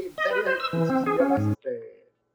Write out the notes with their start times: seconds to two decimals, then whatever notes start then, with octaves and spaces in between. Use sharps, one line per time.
0.18 D#5
0.31 B4
0.47 C5
0.60 E6
0.73 E3
0.90 C4
1.06 G#4
1.20 C#4
1.37 G#2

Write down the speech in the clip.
series en sus idiomas este,